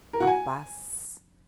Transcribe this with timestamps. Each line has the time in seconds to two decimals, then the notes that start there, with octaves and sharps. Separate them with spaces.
0.13 A#4
0.20 F#4
0.27 G#5